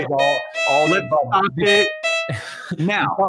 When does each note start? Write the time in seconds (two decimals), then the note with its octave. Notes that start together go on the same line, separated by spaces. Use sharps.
0.19 D#5
0.56 E5
1.67 D#5
2.04 E5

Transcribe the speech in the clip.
is all all. Let's stop it now.